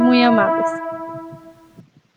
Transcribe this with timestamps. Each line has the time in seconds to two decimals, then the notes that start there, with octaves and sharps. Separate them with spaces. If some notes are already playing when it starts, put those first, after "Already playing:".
Already playing: E4